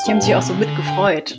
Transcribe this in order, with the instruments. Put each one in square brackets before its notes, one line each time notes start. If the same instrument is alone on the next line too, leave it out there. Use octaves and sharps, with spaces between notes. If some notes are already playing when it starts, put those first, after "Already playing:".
Already playing: [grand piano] G5
F5
[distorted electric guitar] B2 [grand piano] G#5
[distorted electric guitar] C3
D#3
D3
[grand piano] G5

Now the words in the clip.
So, die haben sich auch so mitgefreut.